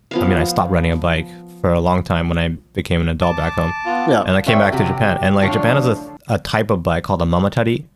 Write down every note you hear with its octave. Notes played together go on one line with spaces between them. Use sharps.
F3 B3 F5
A5 D6
B3 F4
F4 A4 B4 C#5 E5 G5
C3 F#4 G4
A2 D3 F3 F4 C#5